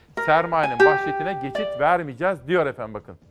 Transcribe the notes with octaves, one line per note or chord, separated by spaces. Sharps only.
A#4
G#5
G4
D5